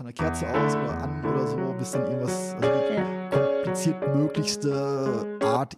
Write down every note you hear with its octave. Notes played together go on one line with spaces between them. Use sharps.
E2
D3 A3 E4 A4
E2
D3 A3 E4 A4
F#3
C#4 G#4 D5
F#3
C#4 G#4 D5
F#3
C#4 G#4 D5
F#3
C#4 G#4 D5
G#3
C#4 G#4
G#3
C#4 G#4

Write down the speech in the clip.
dann eine Kerze aus oder an oder so, bis dann irgendwas, also die Ja. kompliziert möglichste Art,